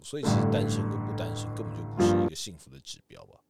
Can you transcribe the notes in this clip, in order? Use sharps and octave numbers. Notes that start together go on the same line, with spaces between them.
A1 G2 D3 A3
G2 F3 A#3 F4